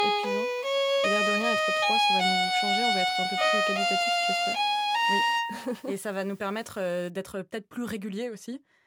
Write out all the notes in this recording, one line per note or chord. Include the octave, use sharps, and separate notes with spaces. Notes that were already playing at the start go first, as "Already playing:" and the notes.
Already playing: G#4
B4
C#5
D#5
D#5
G#5
F#5
D#5
F5
G#5
A#5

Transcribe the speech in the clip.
épuisant. Et l'air de rien, être trois, ça va nous changer. On va être un peu plus qualitatif, j'espère. Et ça va nous permettre euh, d'être peut-être plus réguliers aussi,